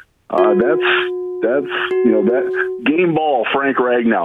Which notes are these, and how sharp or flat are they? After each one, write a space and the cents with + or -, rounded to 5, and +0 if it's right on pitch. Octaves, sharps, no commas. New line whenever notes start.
F#4 -40
F#4 +10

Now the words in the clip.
Uh, that's that's you know that game ball Frank Ragnow.